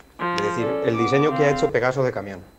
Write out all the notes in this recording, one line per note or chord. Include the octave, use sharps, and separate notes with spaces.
F3
C#4 A4 D5
B3 D6
C4 F5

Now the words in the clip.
De decir, el diseño que ha hecho Pegaso de camión.